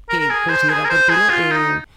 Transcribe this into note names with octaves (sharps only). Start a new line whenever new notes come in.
A#4
A#4
G#4
C5
G#4
A#4
C5
G#4
F4
D#4